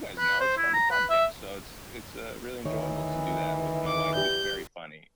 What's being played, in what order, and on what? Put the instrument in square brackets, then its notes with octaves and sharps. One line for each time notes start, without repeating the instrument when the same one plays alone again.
[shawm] B4
C5
E4
A#5
B4
E5
[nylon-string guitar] D2 C#5 [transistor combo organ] D#3 [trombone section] E3
[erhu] D6
[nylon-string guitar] G4 D5 [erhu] G6